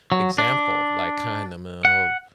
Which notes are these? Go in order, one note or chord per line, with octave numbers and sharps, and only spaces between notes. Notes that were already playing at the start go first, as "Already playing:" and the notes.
F#3
D4
F#5